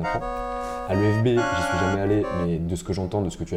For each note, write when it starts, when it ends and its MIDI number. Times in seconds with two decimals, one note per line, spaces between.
0.04 0.15 63
0.04 0.15 72
0.04 0.15 77
0.04 0.15 78
0.04 0.15 82
0.20 0.86 59
0.20 0.86 73
0.92 1.20 75
0.92 1.20 82
1.37 1.94 61
1.37 1.94 62
1.37 1.94 77
1.37 1.94 80
1.37 1.94 85
1.37 1.94 90
2.04 2.16 67
2.22 2.43 60
2.22 2.43 73
2.22 2.43 74